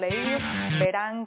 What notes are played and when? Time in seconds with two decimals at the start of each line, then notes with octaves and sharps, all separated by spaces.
0.11 G3
0.25 A#3
0.39 D2
0.54 G2
0.70 D#3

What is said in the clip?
leído, verán